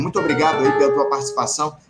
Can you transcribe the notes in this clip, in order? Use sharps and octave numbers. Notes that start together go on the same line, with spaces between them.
A#4
F#5
D5
A4
G#4